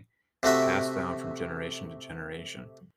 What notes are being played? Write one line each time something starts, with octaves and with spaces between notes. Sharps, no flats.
C3 A3 F#4 E5